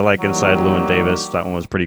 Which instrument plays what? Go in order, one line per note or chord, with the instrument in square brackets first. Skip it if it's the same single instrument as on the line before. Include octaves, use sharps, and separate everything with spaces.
[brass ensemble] E3 G3 A#3 D#4 G4 [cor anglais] F#3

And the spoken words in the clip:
like Inside Llewyn Davis. That one was pretty